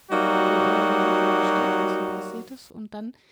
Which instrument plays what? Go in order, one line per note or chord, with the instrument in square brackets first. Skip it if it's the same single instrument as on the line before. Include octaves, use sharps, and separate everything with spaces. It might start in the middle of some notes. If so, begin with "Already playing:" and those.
[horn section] F#3 G3 A#3 D#4 F#4